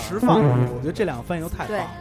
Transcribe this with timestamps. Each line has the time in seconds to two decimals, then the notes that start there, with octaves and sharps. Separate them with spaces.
0.22 B3
0.29 E3
0.35 A3
0.42 D3
0.48 B2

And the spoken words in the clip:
驰放音乐，我觉得这两个翻译都太棒对了。